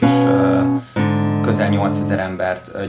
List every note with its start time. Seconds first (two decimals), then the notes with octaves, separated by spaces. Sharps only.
0.02 B2 C#4 B4 F5
0.96 G#2 D3